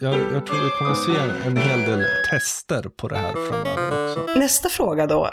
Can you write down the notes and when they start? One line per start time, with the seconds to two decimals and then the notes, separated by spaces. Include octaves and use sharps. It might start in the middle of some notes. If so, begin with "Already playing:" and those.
0.11 G3 B3 G4 A4
0.49 C#4 G#4 C5 D6
0.85 G#2 B3 D#6
1.10 F2 F#3 B3
1.56 F#2 E3 G3 A3 B4 D7
2.00 G#6
3.15 A4
3.35 E3
3.52 A#3
3.65 C#4
3.77 F3
3.91 D3
4.15 E3
4.27 E4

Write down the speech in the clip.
Jag, jag tror vi kommer se en, en hel del tester på det här framöver också. Nästa fråga då.